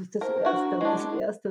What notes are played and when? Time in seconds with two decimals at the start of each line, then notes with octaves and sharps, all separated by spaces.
0.21 A#4 C5
0.45 D4 F#4 A#4
0.81 G#3 D4 E4